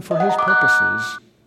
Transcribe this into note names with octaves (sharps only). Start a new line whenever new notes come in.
D#5
F#5
A#5
D6
F#6